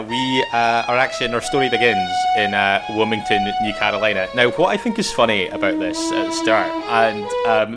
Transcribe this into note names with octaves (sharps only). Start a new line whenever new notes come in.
A#5
G#5
E5
F#5
G#5
F#5
E5
C#5
A#4
D#4
E4
G#4
B4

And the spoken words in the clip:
we uh, our action, our story begins in uh, Wilmington, New Carolina. Now, what I think is funny about this at the start, and um,